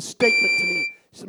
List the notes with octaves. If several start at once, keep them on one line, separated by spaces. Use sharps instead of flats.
D7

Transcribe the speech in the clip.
statement to me. Said,